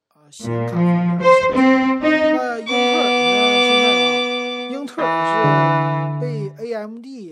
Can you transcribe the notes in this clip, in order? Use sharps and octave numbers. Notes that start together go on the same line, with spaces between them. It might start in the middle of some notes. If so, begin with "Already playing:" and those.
A#2
F3
C5
C4
D#4
B3 D6
E3
D3